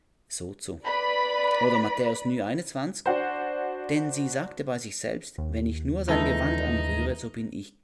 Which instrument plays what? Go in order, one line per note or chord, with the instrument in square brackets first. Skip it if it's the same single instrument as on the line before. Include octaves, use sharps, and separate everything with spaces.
[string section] B4 D5 B5
[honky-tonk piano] D4 F#4 C5
[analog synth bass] D#2
[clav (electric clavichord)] C#2 E3 A4 [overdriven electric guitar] D#4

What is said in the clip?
Sozo. Oder Matthäus 9,21 Denn sie sagte bei sich selbst, wenn ich nur sein Gewand anrühre, so bin ich